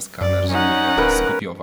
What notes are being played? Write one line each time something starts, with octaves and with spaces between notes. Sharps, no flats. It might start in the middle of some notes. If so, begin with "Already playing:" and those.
F#2 D5
C#4 D#4 F#5
D1 A#4 B4